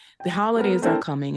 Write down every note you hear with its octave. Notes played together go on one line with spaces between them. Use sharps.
G5
G#3 B3 A#4
A3 C4 D4 E4 A4 A#4